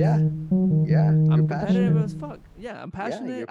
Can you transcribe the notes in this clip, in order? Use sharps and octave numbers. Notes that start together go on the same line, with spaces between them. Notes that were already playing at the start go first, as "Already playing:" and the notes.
Already playing: D#3
F#3
D#3
D#3
F#3
D#3